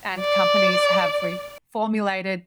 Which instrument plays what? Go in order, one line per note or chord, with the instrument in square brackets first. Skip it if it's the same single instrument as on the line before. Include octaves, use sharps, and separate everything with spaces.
[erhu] D5